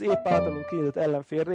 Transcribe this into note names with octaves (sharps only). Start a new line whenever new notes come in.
E5
F2 D5